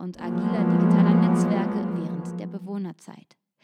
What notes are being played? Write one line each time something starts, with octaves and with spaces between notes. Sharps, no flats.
F3 F#3 G#3 A#3 B3